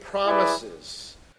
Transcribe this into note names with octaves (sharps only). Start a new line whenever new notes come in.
E4 G#4 B4 D5